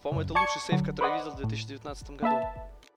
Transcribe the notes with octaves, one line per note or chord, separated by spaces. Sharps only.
F#2 C#3
D5 A5 C#6 G#6 C#7
D3 F#3
B4 C5 D5 D#5 F#5
A2
A#3 B4 E5 A5